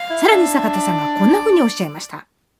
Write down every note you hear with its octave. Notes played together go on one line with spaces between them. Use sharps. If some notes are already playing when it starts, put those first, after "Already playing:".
Already playing: F5
E4
D4 E5
D5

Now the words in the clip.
さらに坂田さんがこんなふうにおっしゃいました。